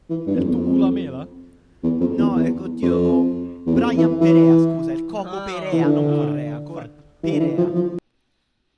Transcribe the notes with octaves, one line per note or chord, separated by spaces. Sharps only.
E3
G2
F2
E2
F2
E2
F2
E2
E2
F2
E2
F2
E3
E3
E3
D3
E3
D3
E3
F3
F3